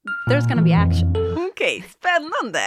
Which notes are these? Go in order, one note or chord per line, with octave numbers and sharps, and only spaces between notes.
F6
A#2
E3
F2
A4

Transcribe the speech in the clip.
There's gonna be action. Okej, spännande.